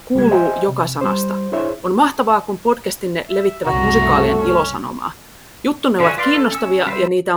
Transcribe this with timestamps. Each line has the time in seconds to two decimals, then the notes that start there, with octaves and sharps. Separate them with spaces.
0.15 C#2 G3 G#3 A#3 G4 G#6
0.31 C5 D#5 E5 G5 G#5
0.68 C3
1.01 G3 C5
1.52 D4 E4 G#4 C5 C#5 E5
3.29 E5
3.65 F#1 C2 F#4 A#5
4.01 A3
4.39 C#4
6.00 D3 F3 D4 F#4 G#5
6.17 F4 B4 D5 F5 C6
6.34 A4
6.52 C#4 E6
6.87 G3 B4 C5 E5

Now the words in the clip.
kuuluu joka sanasta. On mahtavaa, kun podcastinne levittävät musikaalien ilosanomaa. Juttunne ovat kiinnostavia ja niitä